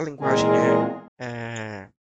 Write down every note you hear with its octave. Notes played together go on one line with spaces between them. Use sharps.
E2 A#2 G#3 C4 G#4 A#4